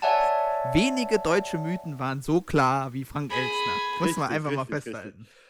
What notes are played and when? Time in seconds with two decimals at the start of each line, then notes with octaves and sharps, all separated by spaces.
0.02 C#5 D5 E5 F#5 G#5 A5
3.30 G#4 B5